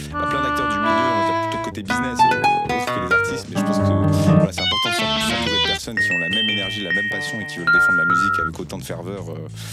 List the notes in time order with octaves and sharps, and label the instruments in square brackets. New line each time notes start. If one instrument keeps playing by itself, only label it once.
[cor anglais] D4
[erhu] E4
[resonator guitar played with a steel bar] B3
A5
B4
G#5
B3
B2
A#4
[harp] G3 G#3 C#4 D4
G2
D#3
D#3 F3 F#3 A3 D4 D#4
[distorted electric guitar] F#5
C6
F4
A3
A3
A#2
B4
G4
[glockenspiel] A#6
E7
G7
D7
A#6
F6
E6